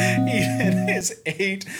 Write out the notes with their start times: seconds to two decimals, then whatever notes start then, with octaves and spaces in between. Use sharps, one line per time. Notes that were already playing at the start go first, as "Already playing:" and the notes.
Already playing: A#2 F#3 D#5 F#5
0.17 C4
0.39 A#2
0.63 F#3